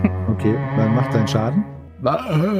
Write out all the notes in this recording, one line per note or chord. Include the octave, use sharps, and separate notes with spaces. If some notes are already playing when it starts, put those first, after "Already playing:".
Already playing: F#2
C#3